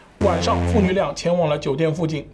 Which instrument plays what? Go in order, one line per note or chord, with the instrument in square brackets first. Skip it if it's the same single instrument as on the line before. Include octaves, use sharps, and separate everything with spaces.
[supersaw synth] F2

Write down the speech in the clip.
晚上，父女俩前往了酒店附近。